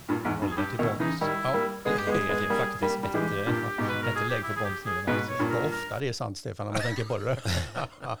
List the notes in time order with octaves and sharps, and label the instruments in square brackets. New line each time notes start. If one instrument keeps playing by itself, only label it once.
[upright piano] G2 A#2
E2 G#2
G2
[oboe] G#4
[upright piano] G2 [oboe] G4
[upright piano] B2 D#3 [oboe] E4
[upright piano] C#3 E3 [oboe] D#4
[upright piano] D#3 G3 [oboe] E4
[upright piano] G3 A#3
[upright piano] G#3 B3 [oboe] G#4
[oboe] G4
[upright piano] G#3 B3
[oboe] G#4
[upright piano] G#3 B3
G3 A#3
G3 A#3
G3
[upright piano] E3 G#3 [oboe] G4
[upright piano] G2 A#2
G#2 B2
[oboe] B4
A#4
G#4
G4
E4
G#4
G4
G#4
[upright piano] G#2 B2 [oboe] B4
[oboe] C#5
[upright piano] G2 A#2
[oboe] A#4
A#4